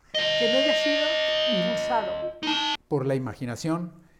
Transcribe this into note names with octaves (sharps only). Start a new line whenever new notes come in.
F4 D#5
D#4 A5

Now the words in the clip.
Que no haya sido impulsado por la imaginación,